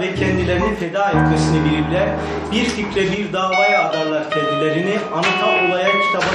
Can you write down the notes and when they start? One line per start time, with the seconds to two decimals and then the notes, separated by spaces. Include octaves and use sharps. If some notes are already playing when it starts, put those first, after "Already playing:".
0.16 F2 B2 D4 D#4
0.39 E2 A#2 F3 F4
0.59 A#1 A#3 A5 C6 C#6 B6
0.72 A4
1.13 D#2 D#3 F#5 B5 G6
3.53 F#5
3.93 D#5
4.32 D#5
5.26 F#4
5.87 C#6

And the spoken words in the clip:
ve kendilerini feda etmesini bilirler. Bir fikre bir davaya adarlar kendilerini. Anıta olaya kitaba